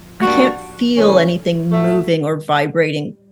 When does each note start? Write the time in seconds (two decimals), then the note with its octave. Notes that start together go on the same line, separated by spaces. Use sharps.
0.21 G3 A#3 D4 F#4
0.96 C#3 E3 A3 C#4
1.71 A2 F#3 A3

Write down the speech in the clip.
I can't feel anything moving or vibrating